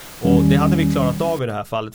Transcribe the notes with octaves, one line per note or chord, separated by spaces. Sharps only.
E2 D#3 G3 C#4